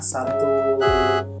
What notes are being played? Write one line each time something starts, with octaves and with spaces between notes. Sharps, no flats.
C#3 F#3 E5
F#4 G#4 E5 F#6